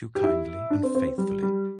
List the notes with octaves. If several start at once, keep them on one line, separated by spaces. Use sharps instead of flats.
G4
E4
D4
C4
C4
C4
G3
G3